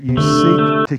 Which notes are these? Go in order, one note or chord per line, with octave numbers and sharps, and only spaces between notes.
C3
D3 A3
A3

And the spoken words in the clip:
you seek to